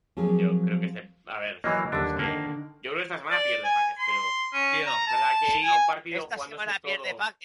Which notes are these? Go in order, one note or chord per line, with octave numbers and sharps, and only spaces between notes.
F3 F#3 A#3 C4 G#4
E3 F#3 A#3 D#5
D#2 D3 G3 D4
D3 D#3 A#3
D5
G#5
C6
C#4
A#5
A5
G#5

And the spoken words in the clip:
Yo creo que este. A ver, es que. Yo creo que esta semana pierde Packers, pero Tío, es verdad que Sí, a un partido esta semana pierde todo- Packers.